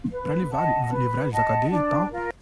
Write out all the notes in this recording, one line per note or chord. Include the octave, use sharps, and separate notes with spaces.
B4
D#5 F#5 A5
B4
D#5 F#5 A5
D4
F4 A#4